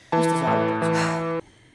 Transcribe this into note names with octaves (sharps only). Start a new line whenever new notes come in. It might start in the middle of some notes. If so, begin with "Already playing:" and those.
E3 A5
A2
E3